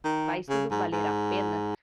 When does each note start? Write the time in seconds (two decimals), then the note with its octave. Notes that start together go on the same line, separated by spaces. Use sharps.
0.04 D#3
0.49 C#3
0.71 G#2
0.92 G#2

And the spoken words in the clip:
faz tudo valer a pena